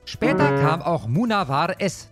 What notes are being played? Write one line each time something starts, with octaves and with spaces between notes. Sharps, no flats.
D#3
F#3
C#3